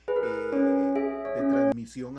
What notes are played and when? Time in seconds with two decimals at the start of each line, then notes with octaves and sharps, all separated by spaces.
0.08 G#4 B4
0.16 A#4
0.23 B4
0.52 C#4 C#5
0.95 G#4 E5
1.25 C#5
1.39 C#4
1.53 C#5